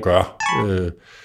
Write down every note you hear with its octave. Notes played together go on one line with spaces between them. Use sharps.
G#5 A5 B5 C#6